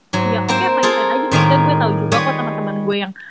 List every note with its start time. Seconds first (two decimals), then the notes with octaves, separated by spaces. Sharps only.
0.13 G#2 F#3
0.48 A#3 C4 C5
0.83 A#3 F4 G#4 A4
1.31 A2 D#3 G#3 A#3
2.12 G3 G#3 B4 C#5 D#5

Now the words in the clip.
ya oke fine fine aja maksudnya gue tahu juga kok teman-teman gue yang